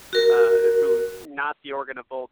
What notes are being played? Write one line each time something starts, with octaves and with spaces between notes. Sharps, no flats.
F#4 A#4